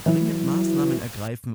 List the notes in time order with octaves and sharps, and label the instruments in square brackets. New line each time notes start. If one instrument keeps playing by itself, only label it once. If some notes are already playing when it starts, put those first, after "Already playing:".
[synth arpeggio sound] E3 F#3 E4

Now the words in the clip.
dringend Maßnahmen ergreifen,